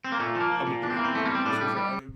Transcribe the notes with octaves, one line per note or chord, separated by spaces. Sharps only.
C4
A#3
A#2 A3
F3 A#3
F3
A#2
E2 D4
C4
E3 A#3
C4
E2 A3
A#3
G3
C4
A2 D4
G3
G3